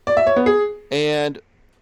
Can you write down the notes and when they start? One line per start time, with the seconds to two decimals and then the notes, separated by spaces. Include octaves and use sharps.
0.07 D5
0.17 E5
0.27 C#5
0.36 B3
0.46 G#4